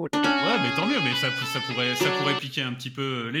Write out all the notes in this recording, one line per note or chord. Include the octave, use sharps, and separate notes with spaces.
D4
C#4 F#4
G#4
G#4
B4
A4
G#4
F#3 D4